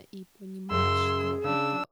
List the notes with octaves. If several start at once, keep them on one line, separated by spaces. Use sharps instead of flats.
F#2 C#3 F#3 G#4 C6 E6
C#3 D4 E6